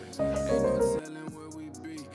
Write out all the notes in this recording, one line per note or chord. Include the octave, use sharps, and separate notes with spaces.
C#2 D#5
D#5
C3 G3 A#3 C#5
C5
A#4